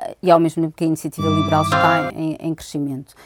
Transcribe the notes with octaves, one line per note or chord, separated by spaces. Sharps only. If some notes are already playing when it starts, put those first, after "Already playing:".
G2 D#3 E4 D6
C4 F4 F5